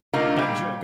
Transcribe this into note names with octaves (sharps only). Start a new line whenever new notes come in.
D3 A3 A#3 D#4 F4 A#4
A#2 G3